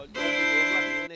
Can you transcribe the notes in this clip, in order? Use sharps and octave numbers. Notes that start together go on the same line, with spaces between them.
D4 E4 C5